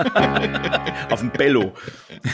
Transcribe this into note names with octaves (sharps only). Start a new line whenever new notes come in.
C#2